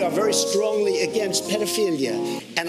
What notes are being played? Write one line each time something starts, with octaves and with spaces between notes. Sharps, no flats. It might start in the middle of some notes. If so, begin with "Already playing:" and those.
Already playing: G#2 D#3 G3 A#3 C#4
A#4 C#5
F2 C3 F3 G4 A#4
D#4 G4
F4
C#3 F3 A#3 C#4 F4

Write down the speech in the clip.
are very strongly against pedophilia, and